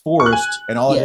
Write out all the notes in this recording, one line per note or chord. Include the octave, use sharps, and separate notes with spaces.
C#6
F#6
G#5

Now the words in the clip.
forest, and all yes.